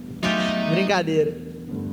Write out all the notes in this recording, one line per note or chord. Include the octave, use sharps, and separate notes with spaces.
F#3 G#3 A3 D#4 F4 G4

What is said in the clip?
Brincadeira.